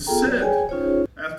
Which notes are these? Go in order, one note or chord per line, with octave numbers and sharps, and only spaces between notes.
B3 F4 G#4 A4 G5 A#5
F#3 A#3 F#4 B4 C#5 D5
G#4 C#5 G5 G#5
C#4 D#4 F4 G#4 C5 C#5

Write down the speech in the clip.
sit at